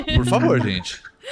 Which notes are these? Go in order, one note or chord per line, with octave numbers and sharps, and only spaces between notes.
B2 B3